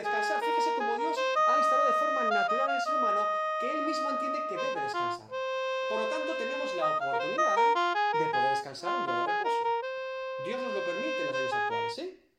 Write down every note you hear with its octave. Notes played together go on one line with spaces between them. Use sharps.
G#4
A#4
G#4
A#4
C5
D#5
F5
D#5
F5
D#5
C5
G#4
F4
C5
D#5
F5
A#4
C5
D#5
A#4
F4
G#4
A#4
G#4
F4
F4
G#4
A#4
A#4
C5
C5
G#4
A#4